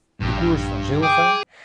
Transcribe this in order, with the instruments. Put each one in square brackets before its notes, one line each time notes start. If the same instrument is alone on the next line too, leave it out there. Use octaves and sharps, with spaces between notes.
[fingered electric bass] A#1 [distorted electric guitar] G2
[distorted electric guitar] G#4 [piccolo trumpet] G5 [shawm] D6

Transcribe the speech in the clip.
De koers van zilver